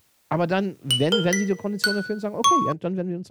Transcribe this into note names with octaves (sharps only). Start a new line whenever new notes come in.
F#7
A#4
B6
F#6
C#6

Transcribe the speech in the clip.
Aber dann, wenn, wenn sie die Konditionen erfüllen, sagen, okay, ja, dann werden wir uns